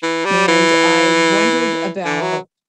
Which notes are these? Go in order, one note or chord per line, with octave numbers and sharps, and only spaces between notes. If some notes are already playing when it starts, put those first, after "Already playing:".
E3
G3
E3
D3
F#3